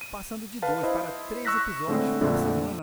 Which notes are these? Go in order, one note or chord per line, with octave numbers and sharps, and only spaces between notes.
D#7
B4 F5 A5
E4 C5 D#5
C#6 E6 F#6 A#6 B6
A2 D3 G#3 A3 C4 E4
F2 A#2 D3 A3 F4